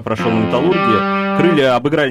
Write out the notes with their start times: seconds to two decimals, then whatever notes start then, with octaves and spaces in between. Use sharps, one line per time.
0.19 F2
0.71 G3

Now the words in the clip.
прошел на Металлурге. Крылья обыграли